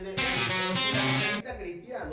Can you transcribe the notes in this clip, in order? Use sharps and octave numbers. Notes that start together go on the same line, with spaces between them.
B3 C4
A#2
F#3
C4
C3 C#4
G#3